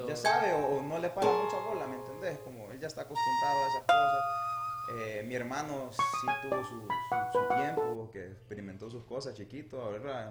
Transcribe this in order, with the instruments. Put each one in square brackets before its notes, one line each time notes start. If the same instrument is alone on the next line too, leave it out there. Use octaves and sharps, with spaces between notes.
[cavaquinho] A4 D#5 G5 [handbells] G#5 G#6
[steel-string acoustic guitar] G#4 C5 [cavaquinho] A#4 C#5 A5
[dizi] A#5
[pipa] F5 [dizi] D#6
[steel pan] C#6
D#6
G#5
D5
B5
F#5
B4
F#5
A4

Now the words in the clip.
o- ya sabe o, o no le para mucha bola, ¿me entendés? Como él ya está acostumbrado a esas cosas. Eh, mi hermano sí tuvo su, su, su tiempo, que experimentó sus cosas chiquito, ahora